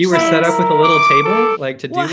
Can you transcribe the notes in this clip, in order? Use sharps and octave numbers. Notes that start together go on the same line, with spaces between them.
E4
A#4
D6
A4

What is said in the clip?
You were since. set up with a little table, like to well, do.